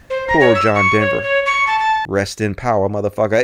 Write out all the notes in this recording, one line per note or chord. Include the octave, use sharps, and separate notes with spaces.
C5
A#5
C#5
E6
C#6
C#5
C#5
C#6
A5
A5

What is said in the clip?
Poor John Denver. Rest in power, motherfucker.